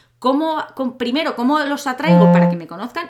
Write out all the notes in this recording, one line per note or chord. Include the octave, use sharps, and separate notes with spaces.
F3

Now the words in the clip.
¿Cómo, primero, ¿cómo los atraigo para que me conozcan?